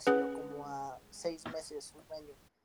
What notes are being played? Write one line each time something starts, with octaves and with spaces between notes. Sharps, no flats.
C#4 G#4 B4 F#5